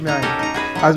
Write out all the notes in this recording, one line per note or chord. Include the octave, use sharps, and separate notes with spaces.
C#4 D#4 A#5
C#4 F#4 G4 A4 A#4
D#4 A#5
F#4 G#4 B4
F#3 B3 F#5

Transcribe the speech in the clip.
מאין. אז